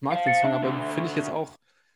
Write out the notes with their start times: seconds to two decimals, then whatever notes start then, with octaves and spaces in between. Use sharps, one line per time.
0.12 C5 F5
0.27 A6 C#7
0.44 D4 E5
0.63 D2 D3